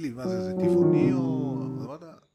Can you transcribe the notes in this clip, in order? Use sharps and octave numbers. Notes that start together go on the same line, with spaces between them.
F#3
F#3
F3
F3
D#3
D3
C3